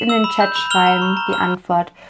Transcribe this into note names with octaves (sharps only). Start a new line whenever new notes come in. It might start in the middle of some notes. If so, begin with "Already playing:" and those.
Already playing: E7 F#7
E6
B5
G6
B5
F6 F7 G7
A#5
C#6
A#5
F6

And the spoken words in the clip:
in den Chat schreiben die Antwort,